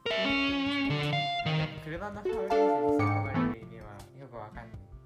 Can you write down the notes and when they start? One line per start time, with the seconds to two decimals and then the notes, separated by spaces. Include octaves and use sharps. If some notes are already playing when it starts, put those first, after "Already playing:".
0.06 A#4 E5
0.25 C#4
0.90 D3
1.13 F5
1.46 D#3
2.25 F#4 A4
2.50 D4 A4 D5 F5 A5
2.99 G#2 G5 D6 C#7
3.34 E3 A3 B3